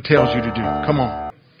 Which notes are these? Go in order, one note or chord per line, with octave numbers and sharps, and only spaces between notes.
D2 A#4 D5
D2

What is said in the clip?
tells you to do. Come on.